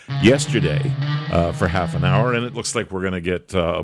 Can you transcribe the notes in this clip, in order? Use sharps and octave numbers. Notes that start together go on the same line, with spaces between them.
C#3
D3
D#3
D3
D3
C#3
C3
D3
D#3
E3
D#3
D#3
E3
C#3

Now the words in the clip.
yesterday. Uh, for half an hour, and it looks like we're going to get uh, a